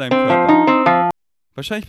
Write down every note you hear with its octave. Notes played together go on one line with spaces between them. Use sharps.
C4
F3
D#4
C4
F3